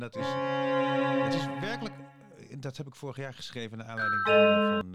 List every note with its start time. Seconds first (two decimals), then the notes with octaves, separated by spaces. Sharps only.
0.15 C#3 C#4 C5
3.97 E6 F#6 G6
4.25 G#3 A4 D#5 C6 D#7 F7